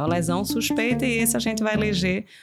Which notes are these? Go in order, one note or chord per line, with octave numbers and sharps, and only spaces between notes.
A1 A2 C4
C4
D4
D4
D2 D3 A#3
A#3
A3
F1 E2 D3 G3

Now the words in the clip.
uma lesão suspeita e esse a gente vai eleger